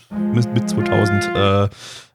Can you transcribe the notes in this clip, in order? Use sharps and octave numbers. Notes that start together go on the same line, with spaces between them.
F3 G#3
F4